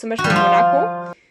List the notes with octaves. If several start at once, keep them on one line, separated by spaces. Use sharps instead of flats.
F#4
G3
F3
F4